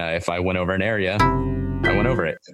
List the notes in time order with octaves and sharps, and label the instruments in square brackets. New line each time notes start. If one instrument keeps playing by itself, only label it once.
[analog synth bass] F#1 [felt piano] C3 [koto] E4
[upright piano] F3 G6 B6